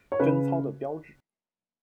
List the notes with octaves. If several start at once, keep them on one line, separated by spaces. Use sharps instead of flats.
C#5
C#3 B4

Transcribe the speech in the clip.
贞操的标志？